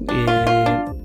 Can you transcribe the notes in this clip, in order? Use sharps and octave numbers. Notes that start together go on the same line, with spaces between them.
D4
F4
F4
D4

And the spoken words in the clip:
Eh,